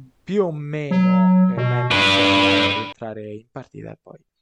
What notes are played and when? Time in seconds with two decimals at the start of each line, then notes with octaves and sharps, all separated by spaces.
0.91 F#3
1.57 B2
1.91 G2 D4 B4